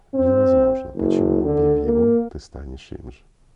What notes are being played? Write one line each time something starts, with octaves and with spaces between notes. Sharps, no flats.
C4
F#1
D3
A#3